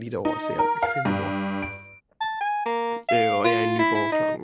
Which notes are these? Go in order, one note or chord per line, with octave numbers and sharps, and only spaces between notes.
D#4
A#4
F5
G2
D7
A5
G#5
A#3
F5
F4
E4
E4
D#4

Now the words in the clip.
lige derover og se, om jeg kan finde min mor. Øh, og jeg er i Nyborg kl.